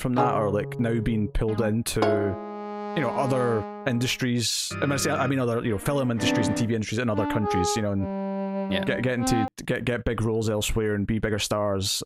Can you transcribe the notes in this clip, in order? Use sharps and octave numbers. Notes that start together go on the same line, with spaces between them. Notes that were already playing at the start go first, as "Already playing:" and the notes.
C#3 D4 G#4 C#5
G#3
G#3 E4 F4 C#5
G2 E3 F4 D5 D#5 D#6
A#3
C#3 E3 B3 C4 D4 D#4
D4
G#4
G3
C4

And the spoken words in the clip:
from that are like now being pulled into, you know, other industries. I mean, I say I mean other you know film industries and TV industries in other countries. You know, and Yeah. get getting to get get big roles elsewhere and be bigger stars.